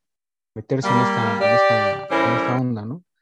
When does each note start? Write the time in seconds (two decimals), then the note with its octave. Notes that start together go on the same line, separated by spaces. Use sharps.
0.84 G3 A#3 F5
1.40 G4 D5
2.10 A2 E3 G3 C#4 A#4 C5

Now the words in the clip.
meterse en esta, en, esta, en esta onda, ¿no?